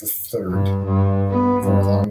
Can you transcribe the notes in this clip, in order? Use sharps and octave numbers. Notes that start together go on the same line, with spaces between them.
G2
G2
B3
G2